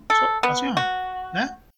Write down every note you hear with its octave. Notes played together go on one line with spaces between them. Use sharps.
A4
B3
F#4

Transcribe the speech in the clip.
Só, assim, ó, né?